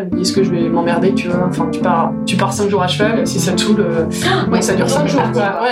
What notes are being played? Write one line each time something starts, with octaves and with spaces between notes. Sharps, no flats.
G2 A#3 D4
D3 A3 C4
E2 A3 C4
A#3 D4
D3 A3 C4
A3 C4
F2 A3 C4
D3 G3 A#3
C4
F2 A#3 D4
D3 A3 C4
E2
C3
G2
D3
F2 A#3 D4
A3 C4
C3
E3 G3
F2 F3 A3
D3
F2
C3
G3
F2 F3 A3
C3 F3 A3
A3
E2 E3 G3
C3 F3 A3